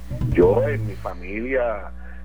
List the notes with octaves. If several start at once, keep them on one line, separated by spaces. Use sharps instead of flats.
B2
B2
F3
A2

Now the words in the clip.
Yo en mi familia,